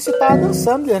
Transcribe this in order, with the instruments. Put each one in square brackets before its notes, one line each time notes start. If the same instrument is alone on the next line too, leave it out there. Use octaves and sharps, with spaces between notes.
[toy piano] B4
C#5
D#5
[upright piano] F2 D#3 F#3 [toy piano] F5